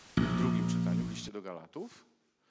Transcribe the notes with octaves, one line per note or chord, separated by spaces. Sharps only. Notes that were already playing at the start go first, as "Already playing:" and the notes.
A#1